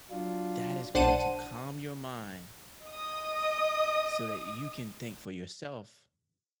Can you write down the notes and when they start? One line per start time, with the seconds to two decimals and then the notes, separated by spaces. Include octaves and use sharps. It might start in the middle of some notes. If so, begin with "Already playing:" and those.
0.11 F#3 D4 F4
0.95 B1 D4 C5 F#5 A5 D#7
2.87 D#5 D#6